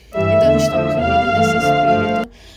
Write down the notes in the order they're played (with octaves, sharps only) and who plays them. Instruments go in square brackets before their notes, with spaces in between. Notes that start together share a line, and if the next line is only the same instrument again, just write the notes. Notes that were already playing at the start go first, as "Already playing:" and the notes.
[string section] G2 E3 G3 E5
E2 D3 A3
E2 D3 F3
E2 C3 G3 F5
G2 E3 A3
F2 D3 F3 A3
G2 F3 A3 F5